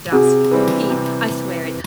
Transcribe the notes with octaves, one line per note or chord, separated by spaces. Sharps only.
C3 F#4 G#4
E3 G3 C4
C3